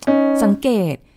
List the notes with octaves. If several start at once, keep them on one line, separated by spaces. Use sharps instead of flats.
C#4 D#4